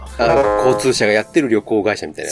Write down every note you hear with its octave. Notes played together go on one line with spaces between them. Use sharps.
E2
E3
C#3
G#2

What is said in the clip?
あ交通社がやってる旅行会社みたいな。